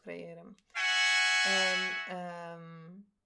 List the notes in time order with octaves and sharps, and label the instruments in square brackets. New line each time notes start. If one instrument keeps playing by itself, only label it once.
[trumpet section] F#4 E5 F#5 G#5